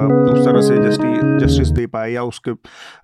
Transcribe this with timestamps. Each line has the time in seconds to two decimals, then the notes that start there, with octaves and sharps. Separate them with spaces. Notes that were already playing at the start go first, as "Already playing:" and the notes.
Already playing: C#3
0.10 B3
0.32 C#3
0.54 G#3
0.77 D#4
0.99 D#4
1.22 C#3
1.44 D#2